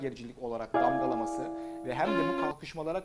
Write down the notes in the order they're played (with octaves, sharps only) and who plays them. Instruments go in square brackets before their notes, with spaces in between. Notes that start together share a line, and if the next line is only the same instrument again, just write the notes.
[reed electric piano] E4 D5 F5 [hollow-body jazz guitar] G#4
[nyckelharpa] C#4 F4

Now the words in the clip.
gericilik olarak damgalaması ve hem de bu kalkışmalara